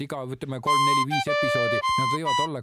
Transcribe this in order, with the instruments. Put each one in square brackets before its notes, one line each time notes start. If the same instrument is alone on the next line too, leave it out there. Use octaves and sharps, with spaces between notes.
[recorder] C6
G5
D5
C6
B5